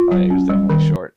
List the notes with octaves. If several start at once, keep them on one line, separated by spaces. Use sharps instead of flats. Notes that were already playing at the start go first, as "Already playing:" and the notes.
Already playing: F4
F#3
C#4
G3
D#3